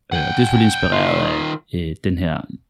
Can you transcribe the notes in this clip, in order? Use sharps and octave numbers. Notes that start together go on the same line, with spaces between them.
F#5 G5
D#3 F4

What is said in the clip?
Øh, og det er selvfølgelig inspireret af øh, den her,